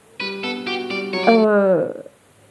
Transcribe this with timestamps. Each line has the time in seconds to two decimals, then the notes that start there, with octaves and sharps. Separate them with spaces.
0.20 G3 B4
0.43 B3 A4
0.66 F#4 G4
0.90 G3 D5
1.13 F#3 C#5
1.24 D5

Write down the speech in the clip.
euh,